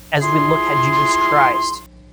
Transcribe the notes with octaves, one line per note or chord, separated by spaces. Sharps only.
E4 F4 G#4 C6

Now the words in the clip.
as we look at Jesus Christ